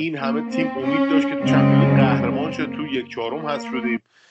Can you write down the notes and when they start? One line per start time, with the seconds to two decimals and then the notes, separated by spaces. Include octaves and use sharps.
0.20 A#3
0.50 C4
0.80 C#4
1.41 F#2 C#3 G#3 C4
2.01 C#4
2.31 C4
2.62 A#3
3.22 A#3